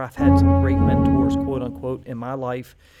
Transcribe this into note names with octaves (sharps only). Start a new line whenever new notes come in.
F1 F2 C#3 C#4
C#4
F1 D#2 C#3 C#4